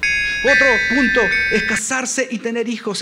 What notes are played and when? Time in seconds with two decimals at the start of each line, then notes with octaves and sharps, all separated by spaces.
0.03 G#6 C7 C#7 D#7 F7
0.47 G6 A6 B6 C7 D#7
1.31 G6 C#7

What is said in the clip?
Otro punto es casarse y tener hijos.